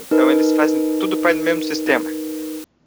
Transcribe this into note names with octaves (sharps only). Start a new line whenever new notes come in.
D#4 A#4 B4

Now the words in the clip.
Então eles fazem tudo parte do mesmo sistema.